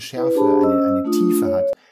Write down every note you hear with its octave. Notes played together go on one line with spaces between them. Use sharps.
E4 B4
D4 G4 G#4 C5 A5 B5
C#4 C5 D#5 E6
A3 D4 F4 D#6
C#5